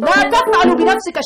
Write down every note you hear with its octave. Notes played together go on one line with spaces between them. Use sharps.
D5
C#4
E5
A4
B3
A4